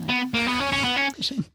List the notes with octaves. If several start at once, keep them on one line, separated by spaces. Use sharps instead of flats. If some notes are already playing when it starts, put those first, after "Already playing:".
B3
A#3
B3
C#4
C#4
B3
C#4